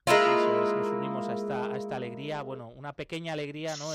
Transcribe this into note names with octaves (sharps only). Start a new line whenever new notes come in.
G#3 A#3 E4 F4